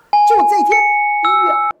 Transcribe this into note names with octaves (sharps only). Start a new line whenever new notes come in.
G#5
C#7
E6